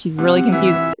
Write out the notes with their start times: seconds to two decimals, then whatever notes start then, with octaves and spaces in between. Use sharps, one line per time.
0.18 C3 F#5
0.52 E3 E5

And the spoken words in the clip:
She's really confused.